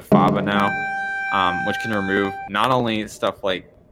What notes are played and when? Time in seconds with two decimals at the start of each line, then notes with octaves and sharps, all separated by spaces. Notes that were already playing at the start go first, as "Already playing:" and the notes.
0.12 D3 F#3 G#3
0.55 G5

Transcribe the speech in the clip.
Faba now, um, which can remove not only stuff like